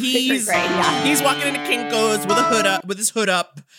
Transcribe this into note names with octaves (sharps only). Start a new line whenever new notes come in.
F3 F#3 E5
D3 F#5 G5
E4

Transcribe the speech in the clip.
He's great, great, yeah. he's walking into Kinkos with a hood up, with his hood up.